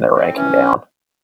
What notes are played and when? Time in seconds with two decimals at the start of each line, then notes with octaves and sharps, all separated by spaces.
0.14 A2 C4
0.36 E3 C#4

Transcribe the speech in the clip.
their ranking down